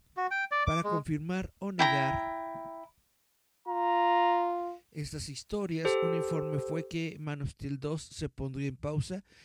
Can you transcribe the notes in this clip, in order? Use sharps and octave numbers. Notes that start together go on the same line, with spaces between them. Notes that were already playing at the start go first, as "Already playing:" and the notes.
F#4
G5
D5
D6
G#3
E4 G5 A#5
F4 A#5
G4 A4 C5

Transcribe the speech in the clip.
para confirmar o negar estas historias. Un informe fue que Man of Steel 2 se pondría en pausa